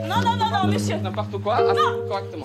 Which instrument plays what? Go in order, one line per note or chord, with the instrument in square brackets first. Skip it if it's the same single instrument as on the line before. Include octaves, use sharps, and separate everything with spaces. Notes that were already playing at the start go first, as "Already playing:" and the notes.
Already playing: [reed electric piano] G#2 [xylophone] C#5 E5
[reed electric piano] G2
G#2
[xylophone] G4 A#4 F5